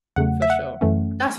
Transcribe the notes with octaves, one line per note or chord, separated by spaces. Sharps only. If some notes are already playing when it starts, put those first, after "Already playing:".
E2 C#3 F#3 A3 F#5
E5
F#5
F#2 E3 A3 C#4